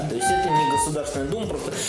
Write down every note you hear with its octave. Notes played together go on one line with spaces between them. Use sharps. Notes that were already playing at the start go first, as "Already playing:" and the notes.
G5
A#5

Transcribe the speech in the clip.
Да, то есть это не Государственная Дума, просто